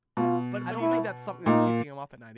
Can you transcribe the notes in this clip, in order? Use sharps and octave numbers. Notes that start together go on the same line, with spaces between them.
B2 F4
E4
A#2 D#4